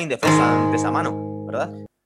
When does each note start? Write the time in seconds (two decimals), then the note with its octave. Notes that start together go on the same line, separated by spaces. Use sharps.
0.23 G#2 D#3 G#3